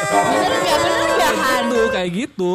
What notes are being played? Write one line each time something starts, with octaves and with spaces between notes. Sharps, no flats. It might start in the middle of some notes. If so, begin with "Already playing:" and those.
Already playing: D#5
G2
A2
G#2
A2
C#5
A2 D5
C5
B4
C5
C#5
C5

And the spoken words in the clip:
bener nggak bener nggak kayak Han? gitu, kayak gitu.